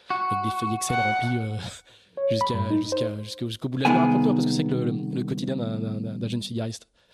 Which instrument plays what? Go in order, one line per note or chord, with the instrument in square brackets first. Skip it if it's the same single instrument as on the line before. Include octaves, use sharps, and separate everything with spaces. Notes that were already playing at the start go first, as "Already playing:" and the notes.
[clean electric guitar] F#4
[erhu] F#5
[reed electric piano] C#5
B5
G2
D#4
C5
[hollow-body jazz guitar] C2 D#3 G#3 B3 G#5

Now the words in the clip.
avec des feuilles Excel remplies jusqu'à jusqu'à jusqu'au bout de la nuit. Raconte-nous un peu ce que c'est que le, le quotidien d'un jeune figariste.